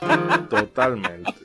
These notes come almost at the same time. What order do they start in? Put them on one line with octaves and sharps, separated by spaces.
F3 G#3 D#3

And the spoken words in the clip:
Totalmente.